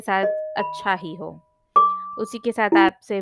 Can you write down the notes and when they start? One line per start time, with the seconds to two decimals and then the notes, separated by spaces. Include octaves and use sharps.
0.23 D#5
0.59 B5
1.76 D6
2.72 E4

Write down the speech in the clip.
साथ अच्छा ही हो। उसी के साथ आपसे